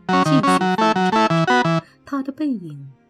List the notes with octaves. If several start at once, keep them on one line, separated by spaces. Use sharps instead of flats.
F#3 C#4
D#3
F#3 C#4
F#3
A3 E4
F#3
A3 E4
E3
B3 F#4
E3